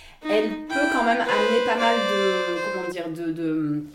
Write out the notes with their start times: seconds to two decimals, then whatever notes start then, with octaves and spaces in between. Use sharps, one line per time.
0.22 D#4
0.68 E4 G5
1.25 B4 C5
1.77 C5 D5
2.55 C5